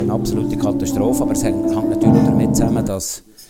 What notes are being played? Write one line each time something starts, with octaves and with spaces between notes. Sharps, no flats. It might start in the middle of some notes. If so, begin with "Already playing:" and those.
Already playing: C#2 B2 F4 G4
E4
D4
C#4
C4
D4
D#4
E4
E4
D#4
E1 D2 C3 D#3 D4
D#4